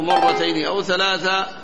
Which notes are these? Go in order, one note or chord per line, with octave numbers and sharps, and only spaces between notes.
G5
A5
G5
G#4